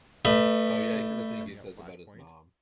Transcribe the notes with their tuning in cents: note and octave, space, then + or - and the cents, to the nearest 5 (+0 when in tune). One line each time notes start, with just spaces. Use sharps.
A3 +15 B4 +0 D#5 -40